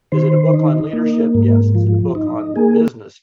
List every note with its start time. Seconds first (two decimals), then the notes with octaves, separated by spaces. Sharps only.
0.12 D#3 C5
0.53 D#4
0.93 A#3
1.34 G#2
1.75 F3
2.15 D#4
2.56 A#3 G#4